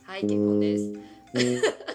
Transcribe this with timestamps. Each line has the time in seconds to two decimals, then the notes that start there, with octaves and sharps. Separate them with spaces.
0.22 G#2
1.34 B2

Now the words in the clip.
はい結婚です。